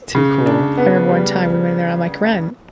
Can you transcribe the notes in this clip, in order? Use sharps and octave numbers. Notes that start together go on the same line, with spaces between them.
C#3
D4
B3
G3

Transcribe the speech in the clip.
too cool. I remember one time we went in there and I'm like, Ren,